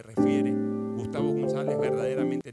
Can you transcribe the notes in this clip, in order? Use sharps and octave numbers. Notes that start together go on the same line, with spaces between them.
A2 G3 C4 D4 G4
D3 A3 D4 F4 A4
G4 C5
A4 D5
A4
G4 C5
G4 C5
F3 C4 D4 G4